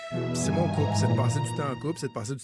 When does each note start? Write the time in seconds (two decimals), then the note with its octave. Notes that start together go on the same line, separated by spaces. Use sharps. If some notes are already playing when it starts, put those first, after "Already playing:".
Already playing: E5
0.10 E2 B2
0.40 G2 D#3 G#5
0.70 G#2 E3 A#5
1.00 A#2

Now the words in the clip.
Puis c'est mon couple, c'est de passer du temps en couple, c'est de passer du